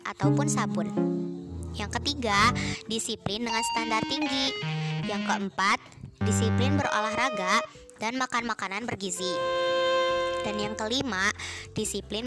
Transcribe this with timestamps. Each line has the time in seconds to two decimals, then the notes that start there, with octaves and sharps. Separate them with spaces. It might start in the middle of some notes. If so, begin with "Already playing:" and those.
0.23 C#3 G#3 D4 G#4
0.97 F3 C#4 F4
1.44 E2 A#2
2.32 G1 C2 D3 F#6
3.50 A#5
3.78 D#4
4.22 D5 G#5
4.48 G#4
4.63 D#3
5.03 G#3
6.21 G2
6.83 D#5
9.21 F4 C5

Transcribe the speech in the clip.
ataupun sabun. Yang ketiga, disiplin dengan standar tinggi. Yang keempat, disiplin berolahraga dan makan makanan bergizi. Dan yang kelima, disiplin